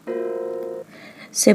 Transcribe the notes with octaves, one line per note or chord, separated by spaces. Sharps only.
A#3 F4 F#4 A#4 C5 A#6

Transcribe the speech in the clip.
Se